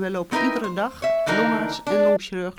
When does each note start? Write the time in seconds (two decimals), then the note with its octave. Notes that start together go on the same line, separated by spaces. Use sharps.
0.31 B3 C4 D#4 E4 A#4 B4
0.64 C5
1.02 C#5 E5
1.26 D3 E3 D4 D#4 A#4
1.87 D4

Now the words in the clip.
wij lopen iedere dag, longarts en longchirurg